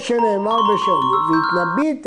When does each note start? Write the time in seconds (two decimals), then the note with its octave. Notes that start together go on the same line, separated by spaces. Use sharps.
0.19 A#5
0.51 C#6
0.58 C6
0.65 A#5
0.72 C6
0.82 C#6
1.02 C#6
1.13 E6
1.33 G6
1.44 F6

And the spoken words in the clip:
שנאמר בשאול, והתנבאת